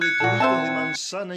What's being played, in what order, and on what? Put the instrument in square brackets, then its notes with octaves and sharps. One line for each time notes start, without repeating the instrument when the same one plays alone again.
[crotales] F#6 G#6 C#7
[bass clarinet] A#2 [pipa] F#4 A4
[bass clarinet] C4 [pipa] C5 E5 A5